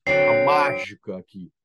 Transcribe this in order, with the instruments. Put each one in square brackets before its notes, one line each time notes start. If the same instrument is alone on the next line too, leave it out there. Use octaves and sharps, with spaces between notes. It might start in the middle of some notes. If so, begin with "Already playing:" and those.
[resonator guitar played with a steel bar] D3 F#3 C4 [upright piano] C#5 [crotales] C7 D7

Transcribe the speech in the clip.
a mágica aqui?